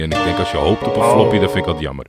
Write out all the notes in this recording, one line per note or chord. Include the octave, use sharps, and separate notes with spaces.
D4 G#4 A#4 D5 F5 C#6
C#3 G#3 B4 C#5 F#5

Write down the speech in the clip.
En ik denk als je hoopt op een Oh. floppy, dan vind ik dat jammer.